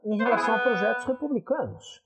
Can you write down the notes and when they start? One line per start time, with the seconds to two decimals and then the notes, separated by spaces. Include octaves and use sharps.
0.20 C5
0.25 B3
0.31 E4
0.36 G#4
0.42 B3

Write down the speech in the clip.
em relação a projetos republicanos.